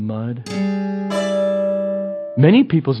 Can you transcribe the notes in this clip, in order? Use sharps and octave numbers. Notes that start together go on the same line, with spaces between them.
G3 G#4
E4 D5